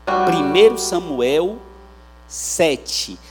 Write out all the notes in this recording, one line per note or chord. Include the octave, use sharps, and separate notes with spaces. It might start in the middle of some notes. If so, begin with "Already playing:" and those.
G3 F#4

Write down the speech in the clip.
1 Samuel 7.